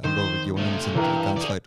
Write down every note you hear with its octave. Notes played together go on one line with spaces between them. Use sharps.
D#3 C5
F3 A3
D2 G2 E3 A#4
G#4 D5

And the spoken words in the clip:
Anbauregionen sind ganz weit